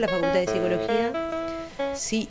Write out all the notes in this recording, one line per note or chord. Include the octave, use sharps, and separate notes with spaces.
C#5
C#4
A2
A#3
E4
E4
C#4